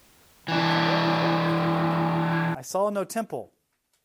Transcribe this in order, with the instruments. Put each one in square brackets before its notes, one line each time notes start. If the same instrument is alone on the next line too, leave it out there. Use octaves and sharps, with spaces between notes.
[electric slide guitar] E3 D4